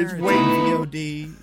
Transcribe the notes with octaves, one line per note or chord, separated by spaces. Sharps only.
A3 B3 D#4 E4 B4